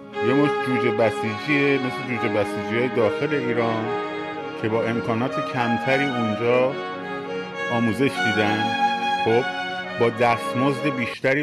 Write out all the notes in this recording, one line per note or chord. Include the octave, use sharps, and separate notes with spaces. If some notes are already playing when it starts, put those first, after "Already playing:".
Already playing: G#3 C#4
G#4
G#3 C#4 G#4
F#4
G#3 D#4 G#4
G#4
A#4
D#3 F#3 D#4
F#4
G#4
D#3 F#3 C#4 A#4
A#4
D#5
F#3 A#3 D#4 G#5
F#5
D#5
A#4
D#3 F#3 C#4 F#4
G#4
A#4
C#5
F#3 A#3 C#4
F#5
G#5
F#3 C#4 G#5
F#5
D#5
D#3 G#3 C#4 C#5
C#5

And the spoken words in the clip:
یه مش جوجه بسیجیه مثل جوجه بسیجی های داخل ایران که با امکانات کمتری اونجا آموزش دیدن. خب با دستمزد بیشتری